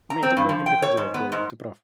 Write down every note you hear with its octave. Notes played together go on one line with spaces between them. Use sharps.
A#5
C4
G2
F3
G5
C#5
G#2
B3
G#2